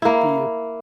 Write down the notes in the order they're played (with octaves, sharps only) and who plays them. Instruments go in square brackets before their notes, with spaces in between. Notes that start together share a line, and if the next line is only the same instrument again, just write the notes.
[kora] A#3 E4